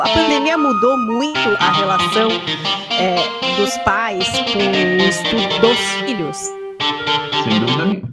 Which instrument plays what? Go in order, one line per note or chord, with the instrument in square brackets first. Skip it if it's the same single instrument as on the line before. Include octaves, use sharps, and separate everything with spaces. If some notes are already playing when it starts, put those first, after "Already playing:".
[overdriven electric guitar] A3 [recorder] A#5
[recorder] F6
D#6
A#5
[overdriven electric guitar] C3 [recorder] F6
[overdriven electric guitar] D3 [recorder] D#6
[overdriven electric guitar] D#3
[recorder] D#6
[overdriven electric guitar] F3
G3
F3
D#3
G3
A#3
[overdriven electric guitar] A#3 [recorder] C6
[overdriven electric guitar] C4
[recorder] F5
[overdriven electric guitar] A#3
C4
A#3
C3
[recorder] F5
[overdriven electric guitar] D3 [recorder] D#5
[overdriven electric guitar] F3
[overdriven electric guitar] D#3 [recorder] D5
[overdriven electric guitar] G3
[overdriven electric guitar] D#3 [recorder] A4
[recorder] A#4
[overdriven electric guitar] G3 [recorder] A4
[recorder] G4
[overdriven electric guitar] D3 [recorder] A4
[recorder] A#4
[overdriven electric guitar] D3
[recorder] A4
[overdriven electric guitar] D3 [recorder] G4
[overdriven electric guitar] F3
D3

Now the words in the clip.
A pandemia mudou muito a relação é, dos pais com o estudo dos filhos? Sem dúvida nenhuma.